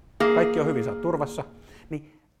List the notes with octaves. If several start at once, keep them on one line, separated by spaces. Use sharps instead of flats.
A#3 G#4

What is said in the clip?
Kaikki on hyvin, sä turvassa. Niin